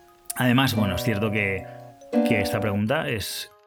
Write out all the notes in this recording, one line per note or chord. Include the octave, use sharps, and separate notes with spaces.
B2 D5
A#3 B3 D4 B4 C5